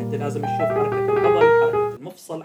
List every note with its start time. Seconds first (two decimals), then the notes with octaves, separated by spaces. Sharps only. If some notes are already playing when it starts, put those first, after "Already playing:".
Already playing: A#2 G3 A#3
0.43 G5
0.60 E5
0.70 G4
0.76 G#4
0.92 G4
1.08 G#4
1.16 G4
1.24 G#4
1.41 A#4
1.73 G#4